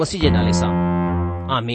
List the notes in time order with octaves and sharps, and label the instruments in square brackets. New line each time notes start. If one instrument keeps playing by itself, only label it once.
[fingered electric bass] F2